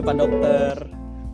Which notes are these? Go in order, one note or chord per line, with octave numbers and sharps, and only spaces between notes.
B1 A4
A4
B2 B4
C#5
A3 C#5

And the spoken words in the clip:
Pak Dokter.